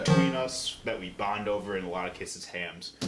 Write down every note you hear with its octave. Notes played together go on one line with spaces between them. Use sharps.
D#3 F3